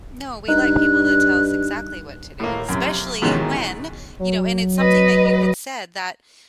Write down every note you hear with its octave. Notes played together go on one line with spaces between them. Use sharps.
G2 D#4 F#6
A2 A#3
F#2 C3
G#2 B2 D#3 E3 G#3 C#4
F#3
B4 D#5